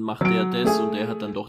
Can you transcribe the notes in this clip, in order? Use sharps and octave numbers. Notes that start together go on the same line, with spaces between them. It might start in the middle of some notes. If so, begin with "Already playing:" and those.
F#3 D7
A3 G#4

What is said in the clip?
macht der das und der hat dann doch